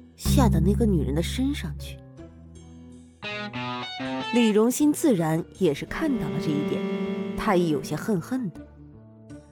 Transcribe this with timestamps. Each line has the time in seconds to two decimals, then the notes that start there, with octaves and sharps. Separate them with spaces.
0.25 C#2 G3
3.24 G#3
3.55 B2
3.83 F#5
4.00 C3
4.21 A4
5.91 F#3 G3 A3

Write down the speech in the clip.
下到那个女人的身上去。李荣心自然也是看到了这一点，他亦有些恨恨的。